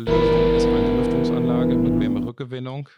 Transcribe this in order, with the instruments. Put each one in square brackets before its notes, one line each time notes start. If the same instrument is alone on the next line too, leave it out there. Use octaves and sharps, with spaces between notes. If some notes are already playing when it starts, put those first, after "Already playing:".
[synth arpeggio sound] G1 E3 [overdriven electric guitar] B3 D4 [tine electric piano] A#4 B5